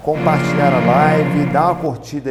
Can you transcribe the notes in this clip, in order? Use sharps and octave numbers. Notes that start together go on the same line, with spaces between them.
C#3 F3 F#3 A#3 D4 F4